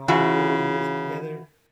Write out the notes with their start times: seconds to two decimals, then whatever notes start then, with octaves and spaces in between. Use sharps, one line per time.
0.08 C#3 E3 F4 F#4